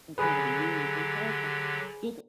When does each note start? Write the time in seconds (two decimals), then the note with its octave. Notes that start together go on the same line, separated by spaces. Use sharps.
0.18 D3 F#3 G4 G#4 B4